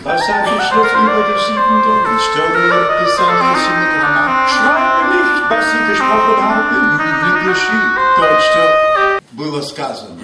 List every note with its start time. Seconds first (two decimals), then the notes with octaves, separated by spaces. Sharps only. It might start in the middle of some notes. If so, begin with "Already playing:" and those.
0.08 G5
0.21 A#5
0.33 A5
0.46 D5
0.59 F#5
0.71 C5
0.83 A#4
0.95 C5
1.08 D5
1.57 C5
2.06 A4
2.55 A#4
2.71 D5
2.89 D#5
3.05 D5
3.18 C5
3.29 A4
3.41 C4
3.54 D#4
4.03 D4
4.27 C4
4.52 D4
4.76 C4
5.02 D4
5.41 D4
5.51 D#4
6.01 C4
6.41 C4
6.50 D4
6.99 D#4
7.11 D#4
7.23 D4
7.36 D#4
7.48 F#4
7.97 C5
8.22 D#5
8.96 G4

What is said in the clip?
Was sagt die Schrift über die sieben Donner? Что говорит Писание о семи громах? Schreibe nicht, was sie gesprochen haben. Не не пиши то, что было сказано.